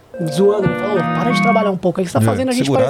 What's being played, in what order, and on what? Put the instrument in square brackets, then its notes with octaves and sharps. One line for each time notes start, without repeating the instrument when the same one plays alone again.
[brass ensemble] A#2 [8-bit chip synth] C5
[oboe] D4 [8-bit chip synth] B4
[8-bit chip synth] E3 F5 [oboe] D#4
[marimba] G3 [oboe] C#6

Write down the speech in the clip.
zoando, né? Falou, para de trabalhar um pouco aí, que você tá É, fazendo a gente segurada.